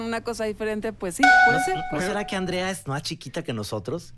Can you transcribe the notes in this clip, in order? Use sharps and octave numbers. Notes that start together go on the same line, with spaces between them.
F#5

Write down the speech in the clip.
una cosa diferente, pues sí, puede ¿No, ser. ¿no puede ser. será que Andrea es más chiquita que nosotros?